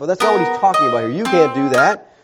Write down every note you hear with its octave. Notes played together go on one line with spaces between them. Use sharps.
B3 A#4
D#5
C4
D#5 F6